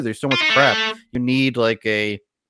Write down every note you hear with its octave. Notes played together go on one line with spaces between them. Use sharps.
F4
D#4
A3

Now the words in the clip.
There's so much crap. You need like a,